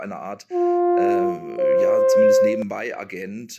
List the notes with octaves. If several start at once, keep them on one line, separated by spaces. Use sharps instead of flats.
F4
C5